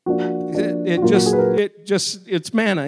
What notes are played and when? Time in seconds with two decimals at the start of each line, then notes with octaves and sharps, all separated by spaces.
0.06 F3 A#3 D4 F#4
0.55 F3 A#3 D4
0.97 F#4
1.02 A#2 F#3 A#3 F4
1.14 F#4
1.26 G#4
1.33 B4
1.39 A#4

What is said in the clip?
It, it just, it just, it's manna.